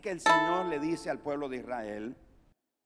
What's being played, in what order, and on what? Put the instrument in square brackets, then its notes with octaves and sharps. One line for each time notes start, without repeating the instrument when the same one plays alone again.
[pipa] E4 A4